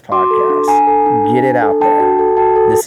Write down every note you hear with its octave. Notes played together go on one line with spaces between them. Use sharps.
F#4 C6 D6
A4
D4
D4 G#5 A#5
A4
D4
D4
D4
A4
D4 G5 A5
F#4
A4
F#4 G5 A5
A4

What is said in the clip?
podcast get it out there. This